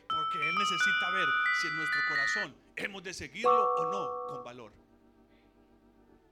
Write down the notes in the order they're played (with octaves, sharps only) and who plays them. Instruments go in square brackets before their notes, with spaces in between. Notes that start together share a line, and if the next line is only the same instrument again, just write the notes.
[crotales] E6
D7
D#6
F#6
B6
A6
A#6
[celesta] B4 F#5 C#6 D6 E6